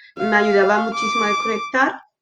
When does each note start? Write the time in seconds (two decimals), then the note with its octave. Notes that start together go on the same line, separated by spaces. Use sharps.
0.18 F5
0.95 D6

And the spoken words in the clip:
me ayudaba muchísimo a desconectar